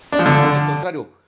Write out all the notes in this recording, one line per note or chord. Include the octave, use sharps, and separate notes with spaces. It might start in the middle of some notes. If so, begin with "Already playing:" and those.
D4
F3
D3